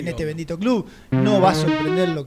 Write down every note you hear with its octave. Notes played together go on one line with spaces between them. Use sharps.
C3
D#3
D#4
F#4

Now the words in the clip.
en este obvio. bendito club. No va a sorprender lo